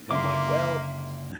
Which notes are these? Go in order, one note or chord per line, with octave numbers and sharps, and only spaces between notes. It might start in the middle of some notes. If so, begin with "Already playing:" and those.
F#1 C#2 D3 A#3 E5 C6 D6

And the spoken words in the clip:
And I'm like, well,